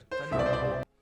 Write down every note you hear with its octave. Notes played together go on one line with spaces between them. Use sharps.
C5
C2 B2 E5
D5
C5
D5